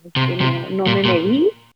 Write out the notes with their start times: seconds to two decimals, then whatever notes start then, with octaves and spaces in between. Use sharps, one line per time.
0.16 C3
0.41 C3
0.87 A#2
1.05 A#2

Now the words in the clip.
Es que no, no me medí